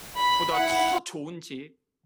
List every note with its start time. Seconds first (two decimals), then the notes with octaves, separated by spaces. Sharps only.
0.17 B5
0.54 E4 F#5